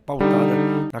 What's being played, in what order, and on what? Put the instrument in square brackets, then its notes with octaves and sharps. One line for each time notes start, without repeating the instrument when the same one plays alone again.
[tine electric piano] D3 [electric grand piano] G3 [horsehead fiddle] D#4